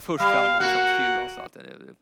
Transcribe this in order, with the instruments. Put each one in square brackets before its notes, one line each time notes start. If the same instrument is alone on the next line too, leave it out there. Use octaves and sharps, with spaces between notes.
[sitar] G3 [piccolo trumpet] F5
[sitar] A#3 F#4 [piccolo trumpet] F#5